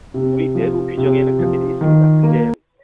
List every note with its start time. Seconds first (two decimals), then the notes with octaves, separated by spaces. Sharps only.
0.14 C3
0.55 F3
0.98 C3
1.39 F3
1.81 D#3
2.23 A#3